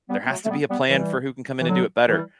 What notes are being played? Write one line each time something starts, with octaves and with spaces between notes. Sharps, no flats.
G3 B3
B3
F#3 A3
A3
G3 B3
G3 B3
E3 G3
E3
D3 F#3
E3 G3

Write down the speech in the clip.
There has to be a plan for who can come in and do it better.